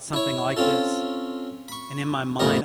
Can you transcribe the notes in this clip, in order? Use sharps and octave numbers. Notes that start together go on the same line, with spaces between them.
E4 C#5
C4 C#4 F4 A4
B5 C#6
A1 F2 C3 B3 A#4 D#5